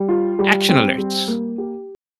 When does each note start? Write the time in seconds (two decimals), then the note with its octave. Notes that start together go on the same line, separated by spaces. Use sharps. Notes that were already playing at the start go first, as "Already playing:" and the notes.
Already playing: G3
0.09 F4
0.39 G3
0.69 C4
0.98 G3
1.28 A#3
1.58 G4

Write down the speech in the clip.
action alerts.